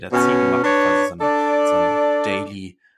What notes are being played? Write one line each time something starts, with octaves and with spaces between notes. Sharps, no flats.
B2 C#4
D4 B4 C#5
D4 A4 D5